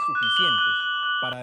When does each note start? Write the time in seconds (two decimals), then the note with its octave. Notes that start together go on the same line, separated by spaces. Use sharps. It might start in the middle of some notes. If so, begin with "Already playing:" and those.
Already playing: D6
0.15 F#6
0.23 G7
0.37 F#6 F#7
0.58 F#6
0.80 F#6
1.03 F#6